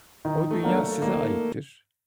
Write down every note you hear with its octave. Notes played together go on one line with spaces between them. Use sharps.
D#3
A3
F#3 A#3 D4
A3
D#3 A#3